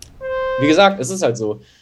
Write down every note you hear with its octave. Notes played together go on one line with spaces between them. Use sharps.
C5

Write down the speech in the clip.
wie gesagt, es ist halt so